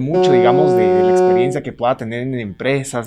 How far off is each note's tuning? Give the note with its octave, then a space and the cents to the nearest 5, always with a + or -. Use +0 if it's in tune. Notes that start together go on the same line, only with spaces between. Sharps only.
F#3 -15